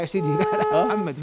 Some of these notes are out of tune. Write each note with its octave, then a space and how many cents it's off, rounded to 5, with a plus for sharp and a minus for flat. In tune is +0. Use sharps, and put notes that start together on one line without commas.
G#4 +45